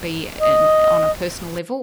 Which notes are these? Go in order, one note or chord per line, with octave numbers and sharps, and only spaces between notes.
D#5